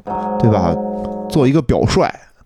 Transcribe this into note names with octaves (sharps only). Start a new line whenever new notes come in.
G#2 F#3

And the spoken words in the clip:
对吧？做一个表率，